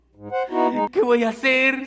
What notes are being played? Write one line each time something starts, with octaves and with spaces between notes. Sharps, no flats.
G#2
C5 F#5
B3 D#4 E4 F#4
G#3 D#4